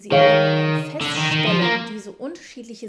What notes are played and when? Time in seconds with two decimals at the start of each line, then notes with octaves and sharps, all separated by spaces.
0.11 D#3 G#4 C#5 F5
1.01 D3
1.16 D#3
1.31 D#3
1.46 F3
1.61 A#3